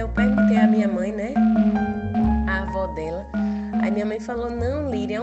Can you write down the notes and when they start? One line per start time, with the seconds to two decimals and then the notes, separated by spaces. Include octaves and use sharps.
0.17 G#3
0.38 G#3
0.57 A3
1.36 A3
1.56 G#3
2.14 A3
3.34 G#3
3.73 A3
4.92 B3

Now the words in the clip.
eu perguntei à minha mãe, né? A avó dela. Aí minha mãe falou, não, Líria, é,